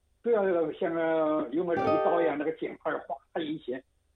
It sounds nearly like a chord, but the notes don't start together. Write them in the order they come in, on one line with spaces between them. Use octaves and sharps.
G4 D5 F5 A4 D#5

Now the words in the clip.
不要像个用个犁刀一样，那个剪块哗一剪，